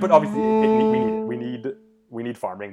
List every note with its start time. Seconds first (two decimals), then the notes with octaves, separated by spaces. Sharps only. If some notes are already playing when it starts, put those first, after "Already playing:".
Already playing: G#3
0.33 A3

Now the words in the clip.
But obviously, it, it we need it. We need we need farming.